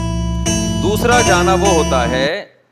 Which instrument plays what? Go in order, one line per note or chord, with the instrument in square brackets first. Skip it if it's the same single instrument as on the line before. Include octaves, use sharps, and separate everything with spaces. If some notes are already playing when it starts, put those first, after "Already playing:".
Already playing: [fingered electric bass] C2 A#2 F3 [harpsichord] E4
[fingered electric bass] A1 G2 F3 A3 [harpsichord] E4
[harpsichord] D4
E4
[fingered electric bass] D2 C3 F3 [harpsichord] F4
[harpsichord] E4
[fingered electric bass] E3 A#3 D4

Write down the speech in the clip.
دوسرا جانا وہ ہوتا ہے